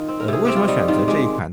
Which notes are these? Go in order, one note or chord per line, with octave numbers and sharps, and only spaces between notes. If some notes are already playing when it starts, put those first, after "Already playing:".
Already playing: D#3 D#4 F4
C4
A#4
C3 G#4
C4 G4
F4
G3 D#4
D#3 F4
G#3 G4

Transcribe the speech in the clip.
呃，为什么选择这一款？